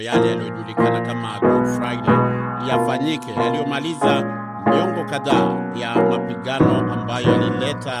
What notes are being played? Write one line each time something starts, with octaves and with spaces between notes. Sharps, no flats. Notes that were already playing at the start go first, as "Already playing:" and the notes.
A#2 F3 A#3
A#2 F3 A#3
B1 B2 G#3 B3 F#4
B1 B2 G#3 B3 F#4
B2 A#3 F4
B2 A#3 F4
A#2 G#3 C#4 F4 G#4
A#2 G#3 C#4 F4 G#4
B2 F#3 A#3 C#4
B2 F#3 A#3 C#4
A#1 G#2 F#3 B3 D#4
A#1 G#2 F#3 B3 D#4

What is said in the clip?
yale yaliyojulikana kama Good Friday yafanyike yaliyomaliza miongo kadhaa ya mapigano ambayo yalileta